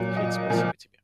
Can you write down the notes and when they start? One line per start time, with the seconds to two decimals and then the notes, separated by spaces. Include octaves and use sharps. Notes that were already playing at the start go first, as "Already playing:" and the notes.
Already playing: A#2 F#3
0.17 D#5
0.50 A#2 F3